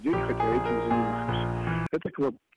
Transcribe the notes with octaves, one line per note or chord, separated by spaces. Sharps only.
A#1 G4
G#4
A#1
A#4
A#2 G#4
A#1
E3